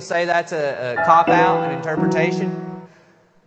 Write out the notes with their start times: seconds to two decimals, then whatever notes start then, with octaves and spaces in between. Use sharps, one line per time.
0.96 E5 G#5 F6 A6
1.27 E3 G4 B4 F5 E7
1.97 E3 F#3